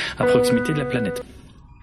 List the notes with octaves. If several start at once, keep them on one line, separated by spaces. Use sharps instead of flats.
B3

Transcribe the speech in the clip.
à proximité de la planète.